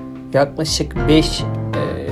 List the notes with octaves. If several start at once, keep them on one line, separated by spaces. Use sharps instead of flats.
E1 B2 A#3 F4 F6
A2 D#3
G#2 E3 C5 D5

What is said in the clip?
yaklaşık 5